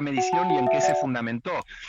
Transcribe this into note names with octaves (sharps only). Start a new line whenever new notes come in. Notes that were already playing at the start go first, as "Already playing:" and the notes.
F#4 F#5
A5
F#4 F#5
E5
D5 F#5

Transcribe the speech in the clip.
medición y en qué se fundamentó.